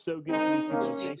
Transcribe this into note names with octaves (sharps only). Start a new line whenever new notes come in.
D#3 G#3 C4 D#4
D#3 A#3 C#4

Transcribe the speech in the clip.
so good to meet you both Thank